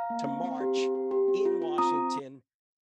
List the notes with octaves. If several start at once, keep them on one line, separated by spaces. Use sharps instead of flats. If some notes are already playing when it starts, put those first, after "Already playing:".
Already playing: F5 A#5
A#3
C4
C4
G4
C4
G4
G4
C4
F4
F4
C4 A#5 D#6
C4